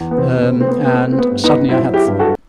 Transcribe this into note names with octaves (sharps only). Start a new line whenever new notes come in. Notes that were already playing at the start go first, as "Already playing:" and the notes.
Already playing: E2
B3
C3 C4
B3
C4
A3
C4
B3
B3
A3 C4
C4
B3
G2
B3 D#4
F#3 C4 E4
E4 G4
G2
F#4 A4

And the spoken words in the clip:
um, and suddenly I had. The,